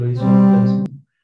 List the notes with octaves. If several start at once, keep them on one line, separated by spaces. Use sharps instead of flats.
B2 G3 C4